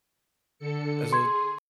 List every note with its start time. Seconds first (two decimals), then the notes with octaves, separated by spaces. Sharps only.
0.59 D3 A4 C#7
1.13 G#4 C6 G#6